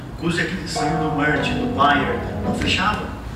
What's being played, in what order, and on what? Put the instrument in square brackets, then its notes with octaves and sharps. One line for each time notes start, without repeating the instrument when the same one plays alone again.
[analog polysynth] D3 D#3 [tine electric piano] A#4 F5 F#5 [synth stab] C#6
[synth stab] G2 B3 C#4
[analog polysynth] F#2 E3 G#3
[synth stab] D3 F#3 B3